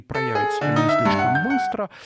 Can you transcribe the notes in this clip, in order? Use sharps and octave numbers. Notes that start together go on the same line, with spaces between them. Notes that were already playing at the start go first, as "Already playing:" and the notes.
A4
G#4
D3
D#4
E5
G2
F#5
G6
F#5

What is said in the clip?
проявится, то не слишком быстро,